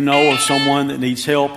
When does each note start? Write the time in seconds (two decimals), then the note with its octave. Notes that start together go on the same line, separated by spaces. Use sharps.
0.13 F4
0.31 A4
0.48 A4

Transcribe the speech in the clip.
know of someone that needs help,